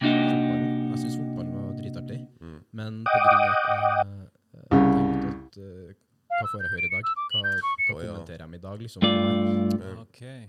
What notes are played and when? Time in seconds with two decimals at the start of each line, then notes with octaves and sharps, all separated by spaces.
0.01 C3 A#3 D4 D#4 F#4 G4
3.06 D#5 F#5 G5 D6 D#6
4.71 C2 C#3
6.30 F5
6.44 E6
6.59 G6
6.78 D7
6.90 C#7
7.03 E6
7.16 D6
7.30 F#7
7.44 G6
7.62 C#6
7.78 C#7
9.02 G2 A3 F4 D5